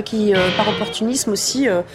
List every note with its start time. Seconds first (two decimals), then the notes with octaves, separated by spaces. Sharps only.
0.36 F3 D#4 A#4 C5
0.70 A#4